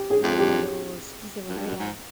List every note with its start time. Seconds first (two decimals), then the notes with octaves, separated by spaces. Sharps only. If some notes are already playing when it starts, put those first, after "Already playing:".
Already playing: G4
0.10 G#4
0.24 F2
0.39 G4
1.49 F#2
1.58 G2
1.67 F#2
1.79 G#2